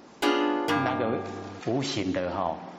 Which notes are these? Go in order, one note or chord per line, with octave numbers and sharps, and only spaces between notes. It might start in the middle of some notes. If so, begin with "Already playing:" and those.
B3 C#4 D4 F4 G#4
G2 A#3